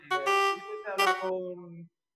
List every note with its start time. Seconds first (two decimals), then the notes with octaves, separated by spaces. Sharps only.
0.11 F#4
0.26 G4
0.99 G4
1.06 F#4